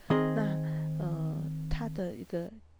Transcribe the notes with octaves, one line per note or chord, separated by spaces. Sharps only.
D#3 C4 G#4 D#5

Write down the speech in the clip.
那呃，它的一个